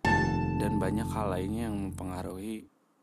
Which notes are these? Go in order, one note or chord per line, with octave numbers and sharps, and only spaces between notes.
F1 D#2 A5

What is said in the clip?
dan banyak hal lainnya yang mempengaruhi